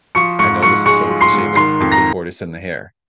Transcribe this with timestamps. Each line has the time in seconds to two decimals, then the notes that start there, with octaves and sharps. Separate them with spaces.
0.15 F3 C#6 C#7
0.39 G#2 C#6 C#7
0.62 G#2 C#6 C#7
0.86 G#3 C#6 C#7
1.09 F3
1.21 C6 C7
1.33 G#2
1.56 D#3 C6 C7
1.80 F2
1.92 A#5 A#6